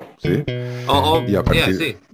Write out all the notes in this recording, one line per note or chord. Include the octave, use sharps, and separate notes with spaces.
D3
B2
F#2
B2
D#1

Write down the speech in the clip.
¿sí? y a sí.